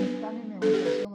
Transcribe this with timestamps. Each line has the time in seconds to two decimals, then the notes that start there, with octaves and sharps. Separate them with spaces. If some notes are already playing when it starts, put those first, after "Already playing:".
Already playing: G3 B3 D4 B4
0.62 G3 B3 D4 A4
0.74 G4
0.85 B4